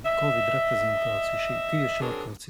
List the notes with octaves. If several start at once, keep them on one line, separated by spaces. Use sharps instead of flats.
D#5 E5
F#3 C4 D4 G#4 A#4